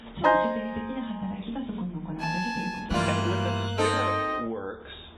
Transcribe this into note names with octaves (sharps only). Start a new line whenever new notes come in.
C5 D#5 G#5 A#5 C6 G6
G#5 A5
G2 E3 G3 A3 A#3 F4 F#6
C4 D#4 A4 D#5